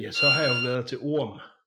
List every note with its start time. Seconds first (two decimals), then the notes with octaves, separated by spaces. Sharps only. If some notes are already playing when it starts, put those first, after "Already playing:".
0.16 F6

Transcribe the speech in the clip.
Ja, så har jeg jo været til Orm